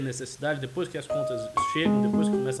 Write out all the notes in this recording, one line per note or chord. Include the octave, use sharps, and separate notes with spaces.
D#5
C#6
G#3
G#3
G4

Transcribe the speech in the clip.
necessidade, depois que as contas chegam, depois que começa